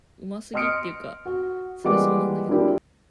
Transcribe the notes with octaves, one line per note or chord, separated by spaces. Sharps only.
D#5 C6 D#6 F6 C#7 D7
F#4
E3 G3 G#3 A#3 F#5 D6
F3 F#3 A#3 D4 E4 G4